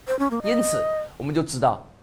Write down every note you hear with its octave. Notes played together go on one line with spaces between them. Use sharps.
C5
C#4
A#3
D#5